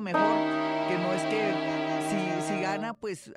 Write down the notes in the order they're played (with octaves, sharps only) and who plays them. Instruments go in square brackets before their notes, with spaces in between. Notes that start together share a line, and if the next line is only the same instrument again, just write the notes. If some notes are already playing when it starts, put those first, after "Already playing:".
[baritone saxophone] D#3 [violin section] C#4 E4 G4 [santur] D#4 [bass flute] E5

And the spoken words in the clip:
mejor, que no es que si, si gana, pues